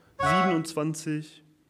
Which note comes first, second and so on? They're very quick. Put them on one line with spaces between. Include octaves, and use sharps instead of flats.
C#5 F#5 E5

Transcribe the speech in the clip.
27,